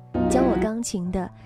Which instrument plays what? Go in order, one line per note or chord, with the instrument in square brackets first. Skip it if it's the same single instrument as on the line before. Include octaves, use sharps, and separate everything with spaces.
[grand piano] B1 B2 F#3 [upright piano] D#4 F4
[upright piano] G4
E4 F#4
F#4